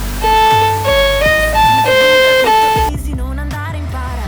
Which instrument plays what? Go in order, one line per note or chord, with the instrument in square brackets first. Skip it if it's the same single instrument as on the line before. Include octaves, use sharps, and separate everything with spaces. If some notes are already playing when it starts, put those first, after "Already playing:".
[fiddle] A4
C#5
D#5
A5
C5
A4